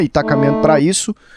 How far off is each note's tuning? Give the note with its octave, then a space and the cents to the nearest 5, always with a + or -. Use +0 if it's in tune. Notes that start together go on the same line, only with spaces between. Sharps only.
A3 -5 D#4 -5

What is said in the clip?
e está caminhando para isso,